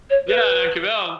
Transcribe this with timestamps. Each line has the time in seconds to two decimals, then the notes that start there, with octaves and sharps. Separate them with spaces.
0.10 C#5
0.27 B4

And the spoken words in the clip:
Ja, dankjewel.